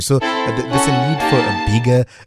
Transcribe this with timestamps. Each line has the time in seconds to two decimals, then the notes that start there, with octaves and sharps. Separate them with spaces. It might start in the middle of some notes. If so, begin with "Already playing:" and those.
0.22 C4 E4 A4
0.70 C#4 F#4 A4 F#5
1.19 A#3 D#4 G4 A5